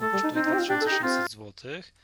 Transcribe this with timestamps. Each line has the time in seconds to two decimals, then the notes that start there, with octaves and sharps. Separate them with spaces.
0.01 A3 A4
0.13 G3
0.24 D#4
0.35 C4 D#4
0.46 D#4
0.53 G4
0.58 F4
0.69 D4 G4
0.81 A4
0.86 D#4 G4
1.03 C4 F4